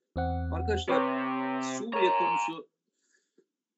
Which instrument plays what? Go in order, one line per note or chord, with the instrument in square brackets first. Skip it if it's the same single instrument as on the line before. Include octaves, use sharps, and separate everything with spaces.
[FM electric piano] E2 C4 F#5
[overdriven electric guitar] C3 [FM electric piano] B4 C#5 G5
[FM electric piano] A#4 C#5 [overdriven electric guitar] G#5 A#5